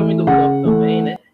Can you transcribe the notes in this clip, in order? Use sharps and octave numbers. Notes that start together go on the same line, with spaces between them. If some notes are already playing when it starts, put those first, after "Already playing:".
Already playing: E3 A3
C#3 F#5
E3 A3